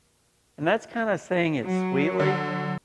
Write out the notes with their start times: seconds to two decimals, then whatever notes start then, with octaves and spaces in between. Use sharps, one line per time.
1.63 F#3
2.20 D3